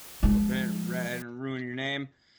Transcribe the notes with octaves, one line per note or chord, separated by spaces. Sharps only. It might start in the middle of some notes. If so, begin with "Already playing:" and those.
F3 G#3